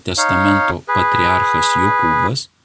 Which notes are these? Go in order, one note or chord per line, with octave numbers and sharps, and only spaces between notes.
D#4 C#5 F5
G#4 B4